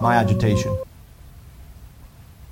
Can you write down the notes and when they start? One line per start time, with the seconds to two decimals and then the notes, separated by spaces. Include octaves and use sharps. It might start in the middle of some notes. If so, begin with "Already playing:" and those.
0.02 A#2 F#3 C#5
0.44 C5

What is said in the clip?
my agitation.